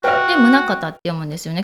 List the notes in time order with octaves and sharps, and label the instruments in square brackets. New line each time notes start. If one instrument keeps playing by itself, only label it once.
[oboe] F#4 [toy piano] B4 E5 [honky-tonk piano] G5 F6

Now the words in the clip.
で宗方って読むんですよね。